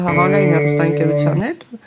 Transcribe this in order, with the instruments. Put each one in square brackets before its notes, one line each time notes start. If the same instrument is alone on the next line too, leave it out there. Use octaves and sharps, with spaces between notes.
[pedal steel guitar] D3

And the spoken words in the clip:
հանրային հեռուստաընկերության հետ